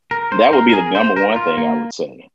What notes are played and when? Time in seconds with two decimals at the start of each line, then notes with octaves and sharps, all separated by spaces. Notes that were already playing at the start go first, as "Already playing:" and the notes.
0.11 A#4
0.32 C5
0.53 A#4
0.69 A#4
0.73 G#4
0.95 C5
1.16 A#4
1.36 F4
1.57 A#3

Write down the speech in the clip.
that would be the number one thing I would say.